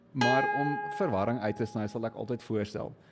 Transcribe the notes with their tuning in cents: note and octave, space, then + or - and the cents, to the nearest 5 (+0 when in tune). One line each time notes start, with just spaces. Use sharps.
G#4 +0 G#5 -35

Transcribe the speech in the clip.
maar om verwarring uit te sny sal ek altyd voorstel.